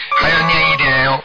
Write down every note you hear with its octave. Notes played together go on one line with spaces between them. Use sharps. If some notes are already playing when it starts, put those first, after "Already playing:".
C#5 D6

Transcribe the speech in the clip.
还要念一点